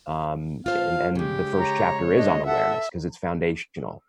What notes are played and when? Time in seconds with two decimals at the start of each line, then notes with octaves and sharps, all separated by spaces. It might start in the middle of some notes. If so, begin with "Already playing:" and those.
0.66 F4 C5 F5 A5
1.15 C#3 G#3 G4
1.58 C#5 A#5
2.14 D4 D#5
2.46 A4 E5 F#5